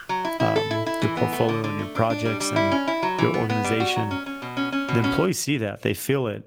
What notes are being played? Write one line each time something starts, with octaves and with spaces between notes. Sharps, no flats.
F#3
E4
E4
A4
E4
E4
E3
B3
A3
D3
D3
A3
D4
D4
G3
G3
E4
C#4
E4
F#3
E3
B3
B3
G3
F#4
F#3
C#4
C#4
B2
C#4
C#4
B2
C#4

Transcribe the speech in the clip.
um, your portfolio and your projects and your organization, the employees see that they feel it.